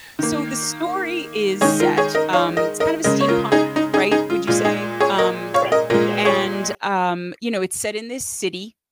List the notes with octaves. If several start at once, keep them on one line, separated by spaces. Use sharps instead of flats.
D#3 A#3
D#3 G#3 G#4 C#5
F4 A#4
G#4 C#5
A#4 D#5
C#5 F5
A#4 D#5
A#4 D#5
C#3 G#3 A#4 D#5
C#5
F4 A#4
D#4 G#4
D#4
D#4 G#4
D#4 G#4
F4
A#2 G#3 F4
D#4 G#4
G#4 C#5
A#4 D#5
C#5 F5
A#4 D#5
A#2 G#3 F4 A#4
G#4 C#5